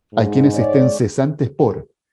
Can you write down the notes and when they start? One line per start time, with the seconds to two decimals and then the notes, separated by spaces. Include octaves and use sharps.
0.13 G#2
0.54 C#5 D5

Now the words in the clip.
a quienes estén cesantes por